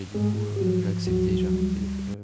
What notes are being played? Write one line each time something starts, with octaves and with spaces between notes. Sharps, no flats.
G#2 G#3 G#4
G4
F3 F#3 F#4
D2 F#3 F#4
G3